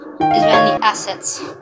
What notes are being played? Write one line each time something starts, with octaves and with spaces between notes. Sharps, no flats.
D#3 G5
F5
D#3
D#5
C#5 F5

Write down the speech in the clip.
is there any assets